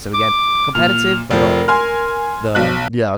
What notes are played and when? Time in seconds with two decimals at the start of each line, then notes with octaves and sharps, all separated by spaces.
0.14 D6
0.75 A#2 F6
1.31 F1 F3 A#4
1.68 G#5 C6 F6
2.55 B1 F3 F#6